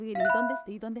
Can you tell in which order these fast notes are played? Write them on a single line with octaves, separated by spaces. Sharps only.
F5 E5 F#6 B5